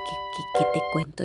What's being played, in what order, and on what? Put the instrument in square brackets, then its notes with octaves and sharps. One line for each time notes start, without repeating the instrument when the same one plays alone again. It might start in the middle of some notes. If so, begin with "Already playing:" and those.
Already playing: [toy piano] G4 D5 F#5 [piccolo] B5
[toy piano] G4 B4 D5 F#5 [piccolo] C6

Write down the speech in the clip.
que, que, te cuento